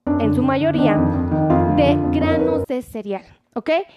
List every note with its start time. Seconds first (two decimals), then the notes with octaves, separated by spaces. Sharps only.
0.07 F#2 D4
0.24 D3
0.42 D3
0.61 D3
0.74 B3
0.78 D#3 D4
0.96 F2
1.14 F2
1.31 D#3
1.50 F2 F4
1.68 D3
1.86 D3
2.04 F2
2.21 F#2 D#4
2.30 A#4
2.39 F#2 B4